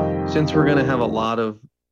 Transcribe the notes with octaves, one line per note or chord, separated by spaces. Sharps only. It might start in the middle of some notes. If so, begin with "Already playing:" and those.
Already playing: F2 C3 D#3 G3 D#5 G5
D#2 D#3 G3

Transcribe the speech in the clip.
Since we're going to have a lot of